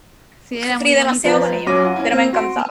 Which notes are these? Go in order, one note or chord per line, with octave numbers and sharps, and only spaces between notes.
F3 F4 B4 A#5
F#2 F#3 C#4 D6 A#6 D#7
F4 F#5
C#4 E4
C4
F#4 C6 D7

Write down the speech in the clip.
sí era Sufrí demasiado con ellos, pero me encantaba.